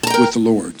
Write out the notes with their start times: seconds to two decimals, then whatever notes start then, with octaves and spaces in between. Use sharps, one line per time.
0.03 A5
0.07 A#5
0.10 G5
0.14 A#4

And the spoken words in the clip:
with the Lord.